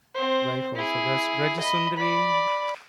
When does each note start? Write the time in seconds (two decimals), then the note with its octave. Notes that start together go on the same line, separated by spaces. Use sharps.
0.15 C4 C5
0.76 E4 G#4
1.60 D#5 B5
1.96 D5 B5